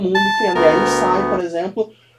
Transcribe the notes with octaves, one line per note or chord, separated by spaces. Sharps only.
A5
D2 A3 B3 A#4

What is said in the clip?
mundo e criando. E aí sai, por exemplo,